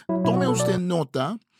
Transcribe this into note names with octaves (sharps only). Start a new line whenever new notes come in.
F#3 E4
B2 E4
F#4
B2
A4
F#3 D5